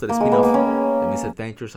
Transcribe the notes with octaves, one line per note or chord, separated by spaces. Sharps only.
A#3
G#3
B3
A#3
C#4